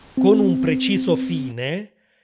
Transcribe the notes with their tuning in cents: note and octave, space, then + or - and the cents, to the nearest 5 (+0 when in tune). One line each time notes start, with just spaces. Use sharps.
C4 -15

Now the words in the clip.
con un preciso fine,